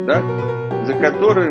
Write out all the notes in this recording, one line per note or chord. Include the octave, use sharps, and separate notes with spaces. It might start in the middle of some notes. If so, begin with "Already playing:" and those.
Already playing: F#3
B2
A#4
B2 B4
A#4
F#3 G4
G4
F#3
G4 B4
B2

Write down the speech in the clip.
да, за которые